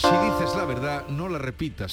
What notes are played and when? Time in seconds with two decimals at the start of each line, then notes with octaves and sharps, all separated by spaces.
0.04 D4 F4 C5